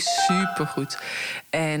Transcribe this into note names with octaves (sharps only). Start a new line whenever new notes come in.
F5
G5
E6
F#6